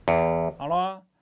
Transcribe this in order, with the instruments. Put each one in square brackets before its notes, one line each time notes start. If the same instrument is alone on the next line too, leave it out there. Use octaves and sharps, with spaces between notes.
[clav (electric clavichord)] E2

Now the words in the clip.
好了。